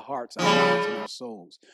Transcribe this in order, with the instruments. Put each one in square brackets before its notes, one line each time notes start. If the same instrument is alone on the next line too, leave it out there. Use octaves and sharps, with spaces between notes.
[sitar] F3
C#3
G3